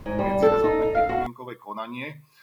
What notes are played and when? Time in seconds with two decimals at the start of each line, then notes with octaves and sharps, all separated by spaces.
0.06 G#2
0.19 G3
0.42 A4
0.64 D#4
0.82 D#4
0.95 F5
1.09 F#4